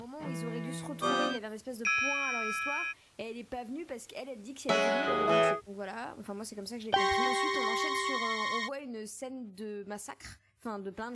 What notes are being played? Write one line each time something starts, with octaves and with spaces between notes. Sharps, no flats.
E3
F3 G3 B3 D6 D#6 G6
E6 G#6 D7 D#7
F#3 G#3 C#4 F#4 E5
D#2 G#4
A2 E3 E4
G4 G5 C6 C#6 A#6